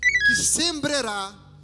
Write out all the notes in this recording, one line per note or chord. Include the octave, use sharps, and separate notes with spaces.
B6
C#7
B6
G#6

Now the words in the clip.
que sembrará